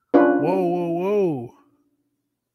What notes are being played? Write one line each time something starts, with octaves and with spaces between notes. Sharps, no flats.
C#4 D4 F4 B4